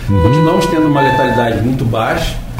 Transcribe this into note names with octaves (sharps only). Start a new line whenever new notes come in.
B4
A5